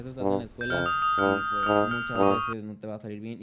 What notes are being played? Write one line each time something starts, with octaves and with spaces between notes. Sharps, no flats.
G2
G6
F2 F6
D#6
D#6
G2 F6
F6
G#2 D#6
F6
G2 D#6
C#6
D#6